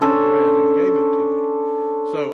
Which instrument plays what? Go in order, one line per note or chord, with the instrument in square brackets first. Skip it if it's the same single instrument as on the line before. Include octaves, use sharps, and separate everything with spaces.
[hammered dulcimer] C#4 D4 A4 C5